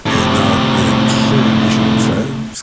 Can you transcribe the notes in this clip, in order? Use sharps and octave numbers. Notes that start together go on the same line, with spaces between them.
A2 C3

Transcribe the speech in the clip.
na trzy miesiące z